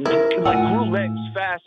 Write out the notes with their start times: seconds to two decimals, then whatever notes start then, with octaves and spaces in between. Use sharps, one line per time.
0.06 E4 A#4
0.45 A2 F4 F#5 G#5 E6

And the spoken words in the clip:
like grew legs fast,